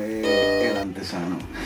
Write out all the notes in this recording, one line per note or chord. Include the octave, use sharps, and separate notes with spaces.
G2 D#5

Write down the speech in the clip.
es el antesano.